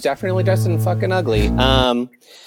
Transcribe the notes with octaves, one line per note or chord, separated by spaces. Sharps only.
A2
A#1